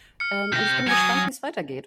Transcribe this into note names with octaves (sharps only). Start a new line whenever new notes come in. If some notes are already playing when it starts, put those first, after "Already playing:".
F6 C#7
C3 G5 G6 A#6
F#3 G#5 D#6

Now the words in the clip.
Ähm, und ich bin gespannt, wie es weitergeht.